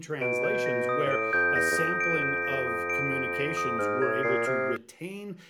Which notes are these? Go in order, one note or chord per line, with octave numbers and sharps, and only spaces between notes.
B2 D7
G6
A#6
D#6
G#2
A2 D7
F2 G6
E2 A#6
E2
F2 D#6
D7
G6
A#6
D#6
D7
G6
A#6
D#6
G#2 F6
A2 G#6
A#2 C7
C3 F6